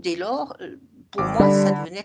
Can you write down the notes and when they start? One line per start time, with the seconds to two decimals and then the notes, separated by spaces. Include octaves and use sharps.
1.18 G#1 D6
1.40 D3 G3 B5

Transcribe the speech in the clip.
dès lors, euh, pour moi, ça devenait